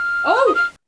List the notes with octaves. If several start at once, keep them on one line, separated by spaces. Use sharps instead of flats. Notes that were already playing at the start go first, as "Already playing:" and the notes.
Already playing: F6
D#6
F6